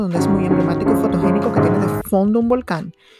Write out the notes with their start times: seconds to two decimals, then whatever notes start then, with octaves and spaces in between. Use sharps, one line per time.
0.15 G#2 D#3 F#3 C#4
0.50 G#2 D#3 F#3 C#4
0.86 F#2 F3 G#3 C#4
1.21 F#2 F3 G#3 C#4
1.57 A#1 G#2 D#3 G#3 C#4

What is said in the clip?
Donde es muy emblemático y fotogénico que tiene de fondo un volcán.